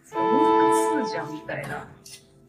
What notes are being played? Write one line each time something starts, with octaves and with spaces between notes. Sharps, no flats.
E4 A4